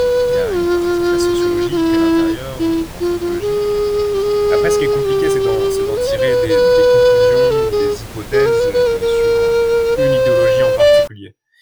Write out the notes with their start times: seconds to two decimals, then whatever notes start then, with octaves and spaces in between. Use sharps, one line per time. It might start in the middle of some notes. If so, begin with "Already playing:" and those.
Already playing: B4
0.54 F4
1.71 F4
1.77 E4
2.59 E4
3.00 F4
3.20 F4
3.41 G#4
4.14 G4
4.23 G#4
5.05 G4
5.86 G#4
5.97 B4
6.07 C#5
6.18 C5
6.28 B4
6.48 B4
7.51 A4
7.71 G#4
8.32 G#4
8.46 A#4
8.60 B4
8.73 B4
8.87 A#4
9.01 A#4
9.97 C5
10.78 D5